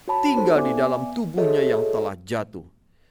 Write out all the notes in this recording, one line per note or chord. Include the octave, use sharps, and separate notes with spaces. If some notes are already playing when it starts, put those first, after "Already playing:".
F#4 C#5 A5 B5
D#4 F#4 G4 A4 C5
B3 D5 E5 G#5 D6
F#4 G#4 A4 C#5 D#5 E5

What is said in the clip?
tinggal di dalam tubuhnya yang telah jatuh.